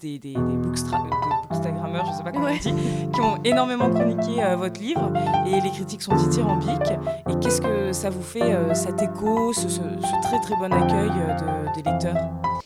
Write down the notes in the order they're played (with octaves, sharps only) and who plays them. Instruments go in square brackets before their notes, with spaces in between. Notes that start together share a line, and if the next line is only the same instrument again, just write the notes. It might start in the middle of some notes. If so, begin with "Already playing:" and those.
[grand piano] E2 B2
A5
B5
B5
A5
G2 E3
A5
G5
B5
G2 D3 F3
B5
A5
E5
A2 C5
F3
E5
D5
E5
G5
G2 D3 F3 G5
F5
A5
G5
G5
E2 D3 F3 A5
A5
F5
D5
E5
E5
F2 D3 F3
B4
C5
G2 F3 D5
E5
E5
A5
B5
G2 F3
G5
A5
G5
A5
A5
F2 D3 F3 B5
G5
A5
G5
F5
G5
A5
F2 E3 F5
E5
B5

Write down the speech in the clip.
des, des, des, euh, des bookstagrammeurs, je ne sais pas comment on dit, qui ont énormément chroniqué euh, votre livre et les critiques sont dithyrambiques. Et qu'est-ce que ça vous fait, cet écho, ce, très très bon accueil de, des lecteurs?